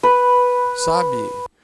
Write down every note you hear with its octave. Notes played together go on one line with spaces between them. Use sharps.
B4